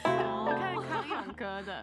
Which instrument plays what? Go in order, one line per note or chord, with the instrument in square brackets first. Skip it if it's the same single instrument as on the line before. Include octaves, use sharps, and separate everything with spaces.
[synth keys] C3 A3 C4 [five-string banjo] E4 [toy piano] F#4 G4 F5
[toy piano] G#4 A4 D#5 [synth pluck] D5 A5 G6